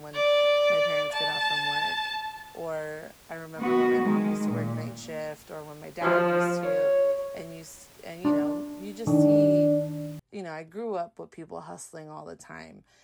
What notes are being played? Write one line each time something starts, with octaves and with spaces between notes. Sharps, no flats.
D5
A5
B3 F#4
D#3 G#3
A#2
F3
C#5
D4
D#3 D4